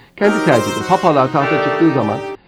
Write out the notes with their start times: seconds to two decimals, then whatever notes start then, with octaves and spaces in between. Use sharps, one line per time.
0.21 F#3 C4 D#4 G4 A#4
0.50 C5
0.79 F#4
1.09 D#4
1.39 D#3 A3 D4 G4
1.98 G4